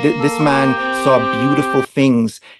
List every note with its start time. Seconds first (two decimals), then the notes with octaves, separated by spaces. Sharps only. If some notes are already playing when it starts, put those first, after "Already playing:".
Already playing: A#3
0.19 A4
0.40 F4
0.49 G4
0.78 C4